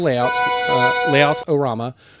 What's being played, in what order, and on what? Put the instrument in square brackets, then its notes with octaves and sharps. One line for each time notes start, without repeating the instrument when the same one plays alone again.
[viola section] B4 F#5